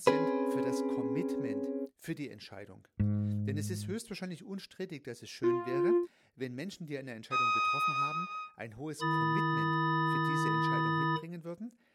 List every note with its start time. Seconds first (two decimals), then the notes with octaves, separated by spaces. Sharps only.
0.07 C4 C#4 G#4 B4
3.00 G#2
5.44 F4
7.31 D#6
9.01 D#3 E4 B5 D#6 A6